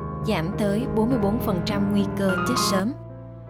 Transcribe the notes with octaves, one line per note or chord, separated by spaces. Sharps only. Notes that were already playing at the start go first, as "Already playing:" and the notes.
Already playing: D#2 G#3 C#6
D#2
D#3
G#3
D#2
G#3
G2
G2
F3 F6
D#6
C#6
G#3 C6 D#6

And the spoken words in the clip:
giảm tới 44% nguy cơ chết sớm.